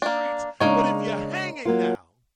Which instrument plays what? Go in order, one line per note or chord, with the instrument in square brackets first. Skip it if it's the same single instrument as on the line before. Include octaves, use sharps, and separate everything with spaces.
[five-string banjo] A#3 D4
[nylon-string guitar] C#3 G#3 D4 [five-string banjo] A#3 D#4 C#5
[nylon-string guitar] F#3 A#3 F4